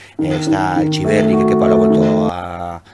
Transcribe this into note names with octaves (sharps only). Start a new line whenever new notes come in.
D#3
D#4
D#3
A3
F#4
A3
D#3